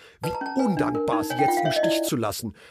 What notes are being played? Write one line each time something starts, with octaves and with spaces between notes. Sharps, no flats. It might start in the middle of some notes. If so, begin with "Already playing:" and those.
B4 A5
A#5
C#4 A5
B4 G#5
D4
A#4
D#4
C#5 G#5
G5
F4 F#5
F5
C#5 E5
D#5
E4 D5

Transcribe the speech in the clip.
Wie undankbar, sie jetzt im Stich zu lassen.